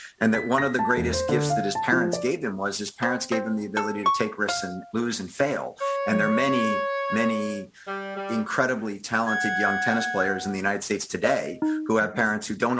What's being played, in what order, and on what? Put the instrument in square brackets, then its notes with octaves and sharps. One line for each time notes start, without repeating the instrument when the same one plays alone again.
[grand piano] B6
A#6
A5
E1
C5
D3
F5
A5
F3
D5
[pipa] C4
C4
A4
C#6
F5
[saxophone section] C#5
G3
G3
[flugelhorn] F#5 [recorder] G#6
[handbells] D#5
D#4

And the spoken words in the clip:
and that one of the greatest gifts that his parents gave him was his parents gave him the ability to take risks and lose and fail. And there are many, many incredibly talented young tennis players in the United States today who have parents who don't